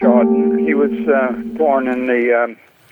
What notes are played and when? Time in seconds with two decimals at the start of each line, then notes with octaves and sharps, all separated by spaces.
0.01 A3 A#3 G4